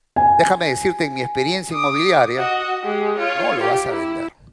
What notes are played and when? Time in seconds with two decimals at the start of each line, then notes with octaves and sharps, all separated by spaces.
0.16 G#5
1.72 D6 D#6
2.37 F#4 D#5
2.81 G#3 G4
3.17 F4 C#5
3.61 G4
3.91 E4